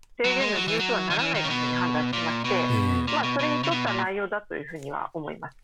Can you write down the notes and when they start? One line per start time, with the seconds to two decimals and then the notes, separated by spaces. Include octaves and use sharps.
0.24 F#3
0.40 G#3
0.56 F#3
0.68 E3
0.79 F#3
1.10 D#3
1.19 E3
1.35 D#3
1.44 C#3
1.50 B2
2.13 A#2
2.44 B2
3.07 A#2
3.23 B2
3.39 B2
3.63 C#3
3.71 B2
3.87 A#2